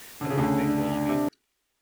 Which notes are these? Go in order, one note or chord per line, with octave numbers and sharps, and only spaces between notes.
D3 C#4
C#3
D2 D3
D4
C3